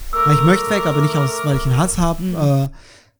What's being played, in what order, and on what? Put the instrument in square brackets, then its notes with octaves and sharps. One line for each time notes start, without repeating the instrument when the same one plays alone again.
[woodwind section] A3 D6 [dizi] A#4 [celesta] E6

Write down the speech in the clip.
ich möchte weg, aber nicht aus, weil ich einen Hass habe. Mhm. Äh,